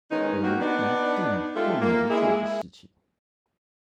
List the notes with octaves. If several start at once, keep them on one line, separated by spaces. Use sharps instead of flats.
D#3 G#3 B3 C#4 D#4
A#3 F#4 G4
B3 D4 D#4
G#3 A3 F4 G4 A4 E5
A#3
G#3 E4 G#4